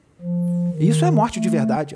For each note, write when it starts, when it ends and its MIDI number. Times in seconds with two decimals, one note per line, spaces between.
0.21 0.69 53
0.74 1.19 51
1.34 1.74 57